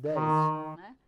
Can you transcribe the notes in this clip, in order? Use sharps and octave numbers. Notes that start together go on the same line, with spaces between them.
D#3